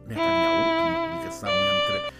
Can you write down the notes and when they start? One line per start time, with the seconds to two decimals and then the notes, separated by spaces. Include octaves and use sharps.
0.16 E4
1.47 D5